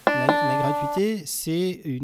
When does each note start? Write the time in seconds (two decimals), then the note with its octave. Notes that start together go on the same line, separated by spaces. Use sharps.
0.07 D4
0.29 D4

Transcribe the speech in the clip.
la, la gratuité, c'est